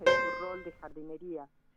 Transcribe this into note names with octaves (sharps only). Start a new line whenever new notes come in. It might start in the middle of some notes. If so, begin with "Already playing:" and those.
C5